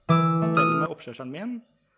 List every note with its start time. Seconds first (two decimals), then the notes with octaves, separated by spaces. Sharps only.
0.09 E3 D6 E6
0.42 A3
0.57 D#6 F6